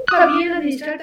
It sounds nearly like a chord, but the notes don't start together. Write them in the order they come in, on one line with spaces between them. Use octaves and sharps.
F#6 D#6 F6 D6